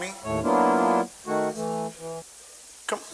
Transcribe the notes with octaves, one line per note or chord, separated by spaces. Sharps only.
D#2 A2 A3 C#5
F#3 A#3 B3 D4 E4 F4
D#3 A3 F#4
E3 A3
E3